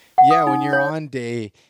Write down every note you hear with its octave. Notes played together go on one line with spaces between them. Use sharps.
F#5
D#6
D#4
C#5